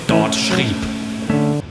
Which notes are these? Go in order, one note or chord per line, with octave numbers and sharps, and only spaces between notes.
E3 A3 C#4
F#3
D3 A3 C#4